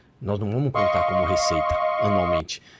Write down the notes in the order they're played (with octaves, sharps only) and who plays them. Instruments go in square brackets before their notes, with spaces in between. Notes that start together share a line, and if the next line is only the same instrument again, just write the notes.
[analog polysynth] D#5 F5 C6 C#6